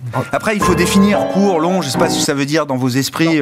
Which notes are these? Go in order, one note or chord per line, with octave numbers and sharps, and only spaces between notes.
F6
D#1 D3 A3 C6 G#6 E7
C#4 D5 E5 G5
B1 D#3 C4 A#5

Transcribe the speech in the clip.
Après, il faut définir court, long. Je ne sais pas ce que ça veut dire dans vos esprits.